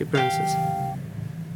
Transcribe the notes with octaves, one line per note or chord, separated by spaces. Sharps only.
G4 F5